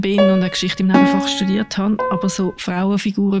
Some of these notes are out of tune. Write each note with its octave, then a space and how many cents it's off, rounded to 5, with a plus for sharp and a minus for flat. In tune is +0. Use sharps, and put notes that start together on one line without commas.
C#5 +35
C#4 +10
C5 -40